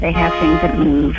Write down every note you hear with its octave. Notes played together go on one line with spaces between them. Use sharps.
F4 G#4 D#5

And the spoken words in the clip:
they have things that move